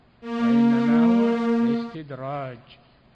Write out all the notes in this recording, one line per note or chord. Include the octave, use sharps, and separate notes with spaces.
A#3